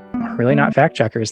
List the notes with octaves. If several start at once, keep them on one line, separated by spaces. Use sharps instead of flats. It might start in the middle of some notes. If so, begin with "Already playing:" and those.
B3
A#3
A3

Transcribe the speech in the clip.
really not fact checkers.